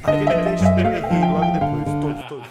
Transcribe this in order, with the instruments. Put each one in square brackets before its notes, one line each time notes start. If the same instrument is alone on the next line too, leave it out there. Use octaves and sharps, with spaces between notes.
[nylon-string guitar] D3 [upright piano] D#5
[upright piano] E5
[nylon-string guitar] F3
[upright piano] E5
[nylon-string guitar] F#2
[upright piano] E5
[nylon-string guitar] A3 [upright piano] F5
[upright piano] G5
[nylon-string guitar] F3
[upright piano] G5
[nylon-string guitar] F3
[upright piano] G5
[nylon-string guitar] D3 [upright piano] F5
[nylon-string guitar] D3